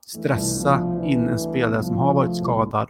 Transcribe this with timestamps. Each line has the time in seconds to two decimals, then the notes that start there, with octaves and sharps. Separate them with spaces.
0.14 E3 A3
0.35 C2
0.55 B2 F3
0.76 D4
0.97 E3 D4
1.18 A3
1.39 D4
1.60 B2
1.80 C2 F3
2.01 D4
2.22 A3
2.42 C2